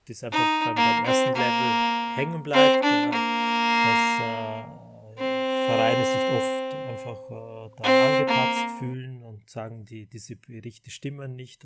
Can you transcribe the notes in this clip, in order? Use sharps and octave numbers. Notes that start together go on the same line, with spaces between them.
D#4
A#3
C4
A#3
C4
D4
A#3
C4
C4
A#3